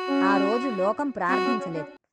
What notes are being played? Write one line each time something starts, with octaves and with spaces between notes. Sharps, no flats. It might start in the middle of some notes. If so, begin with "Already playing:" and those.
Already playing: F#4
C#4
C4 F#4
C#4
C#4
D4